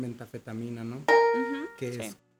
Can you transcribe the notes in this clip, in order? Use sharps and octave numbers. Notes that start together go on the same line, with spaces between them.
A#4